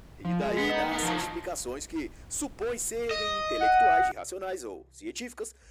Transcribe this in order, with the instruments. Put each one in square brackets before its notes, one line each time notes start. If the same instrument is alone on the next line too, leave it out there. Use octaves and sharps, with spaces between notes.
[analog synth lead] F3
G#3
[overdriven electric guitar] B3
[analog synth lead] D#4
[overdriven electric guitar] B3 A#4
F3 F#3
D#5
[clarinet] F#5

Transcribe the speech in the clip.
E daí nascem explicações que supõem serem intelectuais, racionais ou científicas,